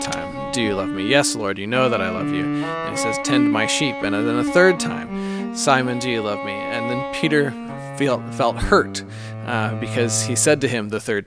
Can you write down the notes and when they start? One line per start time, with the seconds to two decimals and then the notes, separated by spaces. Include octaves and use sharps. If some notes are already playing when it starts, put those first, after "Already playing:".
Already playing: C#4
0.34 C#4
0.80 D4
1.73 A3
2.18 D3
2.63 E3
2.94 C#4
3.26 D4
3.56 C#4
4.01 D4
4.47 C#4
4.78 A#3
5.09 G3
5.39 A#3
5.86 C#4
6.30 C#4
7.23 A#3
7.69 C#3
8.14 A#2
8.60 G2
9.06 A2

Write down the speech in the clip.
time, Do you love me? Yes, Lord, you know that I love you. Then he says, Tend my sheep. And then a third time, Simon, do you love me? And then Peter felt, felt hurt uh, because he said to him the third